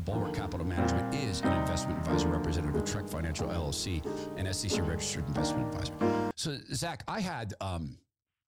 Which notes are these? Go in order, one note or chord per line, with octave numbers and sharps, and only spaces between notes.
D#2 D3 F3 A#3
A#2 G3 C4
C3 G3 C4 D#4
D2 D3 F3 A#3 D4
G2 D#3 G#3
F2 D#3 G#3
D3 G#3 D#4 G4
G2 D3 G#3 D4
D#2 D#3 A#3 D4
G#2 G3 A#3 F4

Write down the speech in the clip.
Bulwark Capital Management is an investment advisor representative of Trek Financial LLC and SEC registered registered investment advisor. So, Zach, I had, um,